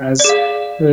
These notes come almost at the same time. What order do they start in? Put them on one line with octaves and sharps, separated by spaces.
D5 G#4 F5